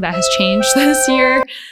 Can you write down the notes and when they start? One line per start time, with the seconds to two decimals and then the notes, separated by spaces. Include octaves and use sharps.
0.13 C5 E5
0.60 G5
1.08 C5 D5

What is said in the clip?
That has changed this year